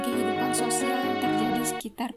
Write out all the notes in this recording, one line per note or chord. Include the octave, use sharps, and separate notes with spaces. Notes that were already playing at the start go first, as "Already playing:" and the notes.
Already playing: C#4 F#4
G#2
D#3
A#3
C#4
G#2
D#3
A#3